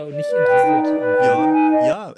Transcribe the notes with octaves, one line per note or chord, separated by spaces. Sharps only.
D5
B4
G5
D#4
D5
B4
G5
D#4
G#5
D#5